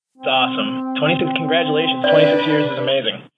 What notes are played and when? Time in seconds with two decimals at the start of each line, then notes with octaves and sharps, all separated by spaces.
0.18 C4
2.04 D4 B4 D5